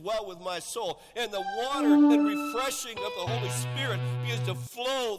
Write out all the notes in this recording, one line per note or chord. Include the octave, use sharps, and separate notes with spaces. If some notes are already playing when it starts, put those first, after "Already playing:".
G5
D4
E6
B4
B2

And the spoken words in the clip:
well with my soul. And the water and refreshing of the Holy Spirit begins to flow